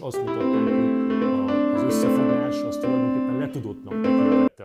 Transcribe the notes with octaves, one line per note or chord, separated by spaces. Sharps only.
G4
E4
C4
A3
C4
A3
C4
D4
E4
A3
C4
D4
D4
C4
A3
C4
D4
A3
C4